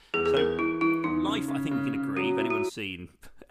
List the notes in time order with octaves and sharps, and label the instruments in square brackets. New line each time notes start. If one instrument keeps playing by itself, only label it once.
[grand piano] E2 [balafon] G#4
[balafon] G#4
[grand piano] E2 [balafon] A#4
[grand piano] E3 [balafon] E4
[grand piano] E3 [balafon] E4
[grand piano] E2 [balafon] D#4
[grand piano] C#3
C#3
C#3
C#3
[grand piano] F#3 [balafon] F#4
[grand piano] E4
[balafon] F#4